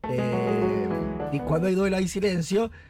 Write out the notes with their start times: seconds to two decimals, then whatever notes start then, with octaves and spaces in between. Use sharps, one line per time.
0.04 A3 A4
0.18 G#3 G#4
0.32 F#3 F#4
0.47 G#3 G#4
0.61 F#3 F#4
0.90 E3 E4
1.19 D3 D4
1.39 B3